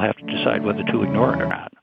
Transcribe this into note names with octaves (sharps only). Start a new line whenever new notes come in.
D3 F#3 A3
E2 C#3 G3 C#4 E4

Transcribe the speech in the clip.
have to decide whether to ignore it or not.